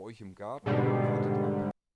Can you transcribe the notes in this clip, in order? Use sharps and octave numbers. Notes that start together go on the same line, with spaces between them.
G#2 B2 D3 G3